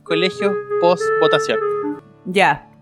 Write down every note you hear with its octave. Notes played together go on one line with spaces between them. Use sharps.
G#4
G#4
G#4
A4
A4
G#4
D4